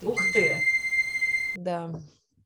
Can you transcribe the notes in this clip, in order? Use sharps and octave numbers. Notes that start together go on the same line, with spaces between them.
C7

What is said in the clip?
Ух ты! Да.